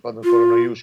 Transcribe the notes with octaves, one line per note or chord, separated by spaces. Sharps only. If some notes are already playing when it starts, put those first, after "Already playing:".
F4